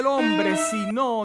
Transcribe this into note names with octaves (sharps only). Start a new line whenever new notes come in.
D#4
E5